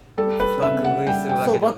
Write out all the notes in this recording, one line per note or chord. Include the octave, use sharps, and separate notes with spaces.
G3 A4
B4
C#3 E5
F#5
G3 G5
G5